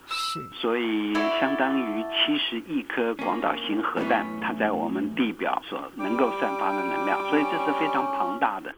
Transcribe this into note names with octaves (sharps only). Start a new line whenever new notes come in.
E6
E4 F#4 A4 D5
A#3 C#4
F#2 A2 E3 G#3 B3 C#4
G3 G5 D6
C#4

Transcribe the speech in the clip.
是。所以，相当于七十亿颗广岛型核弹，它在我们地表所能够散发的能量，所以这是非常庞大的。